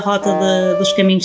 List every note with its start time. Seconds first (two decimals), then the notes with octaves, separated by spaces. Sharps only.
0.22 D#3
0.63 D5